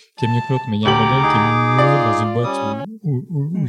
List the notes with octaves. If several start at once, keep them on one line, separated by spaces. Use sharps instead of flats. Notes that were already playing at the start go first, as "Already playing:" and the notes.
A5
D2 G4 A#5 D6 F#7
D#4 G#4
F4 D5
G3 C#4 D#6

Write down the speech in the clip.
qui est mieux que l'autre mais il y a un modèle qui est mieux dans une boîte où, où, où- où Mhm.